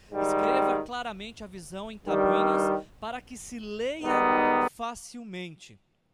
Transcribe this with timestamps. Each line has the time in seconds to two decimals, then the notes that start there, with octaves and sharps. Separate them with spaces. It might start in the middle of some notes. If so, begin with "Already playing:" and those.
0.10 G#2 D#3 G3
2.06 G2 D#3 G3
4.02 G#2 D#3 G3 B3 D#4